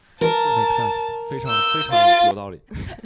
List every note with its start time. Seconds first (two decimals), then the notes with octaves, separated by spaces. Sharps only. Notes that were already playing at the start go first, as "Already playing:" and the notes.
0.21 A#4 A5
1.47 E6 G6
1.92 F4 A6